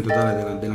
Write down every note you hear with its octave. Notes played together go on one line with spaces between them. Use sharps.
A4 D#5 G5 A6